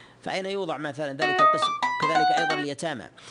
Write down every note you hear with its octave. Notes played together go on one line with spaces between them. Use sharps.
F#4
D#4
D6
B5
C5
F#5
G5
F#4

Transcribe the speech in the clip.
فأين يوضع مثلا ذلك القسم؟ كذلك أيضا اليتامى.